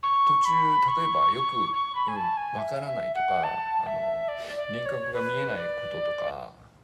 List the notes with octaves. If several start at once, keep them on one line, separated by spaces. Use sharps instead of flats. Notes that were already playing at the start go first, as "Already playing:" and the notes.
C#6
B5
C#6
C#6
B5
G#5
A5
G#5
E5
E5
F#5
A5
E5
D5
D5
C#5
B4
D5